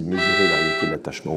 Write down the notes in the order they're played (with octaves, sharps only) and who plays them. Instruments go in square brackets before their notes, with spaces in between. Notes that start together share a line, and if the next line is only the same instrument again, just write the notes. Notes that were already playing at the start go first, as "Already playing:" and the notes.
[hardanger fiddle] G4 E5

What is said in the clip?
de mesurer la réalité de l'attachement